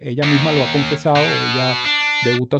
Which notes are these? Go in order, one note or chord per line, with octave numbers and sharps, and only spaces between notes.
D#2
B2
D4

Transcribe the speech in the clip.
ella misma lo ha confesado, ella debuta